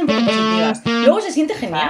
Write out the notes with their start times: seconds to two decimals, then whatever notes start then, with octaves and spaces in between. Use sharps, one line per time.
0.09 A3
0.18 A#3
0.28 A3
0.87 A#3